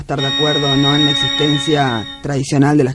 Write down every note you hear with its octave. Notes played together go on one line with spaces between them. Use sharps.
C#4 A#6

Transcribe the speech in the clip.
estar de acuerdo o no en la existencia tradicional de las